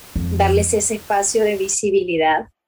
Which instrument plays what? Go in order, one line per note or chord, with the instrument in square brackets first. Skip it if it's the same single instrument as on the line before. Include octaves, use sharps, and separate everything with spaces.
[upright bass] F2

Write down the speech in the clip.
darles ese espacio de visibilidad,